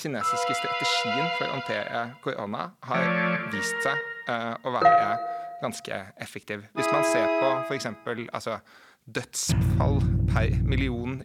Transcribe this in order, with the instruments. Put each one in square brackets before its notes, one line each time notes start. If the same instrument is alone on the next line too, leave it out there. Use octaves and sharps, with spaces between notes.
[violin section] B4 F5 [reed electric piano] E6
[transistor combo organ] F3 A3 C#5 D5
A#4
[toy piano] A#4 F5
[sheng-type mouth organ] E4 G#4 D#6
[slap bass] A#1 F#2 C3 E3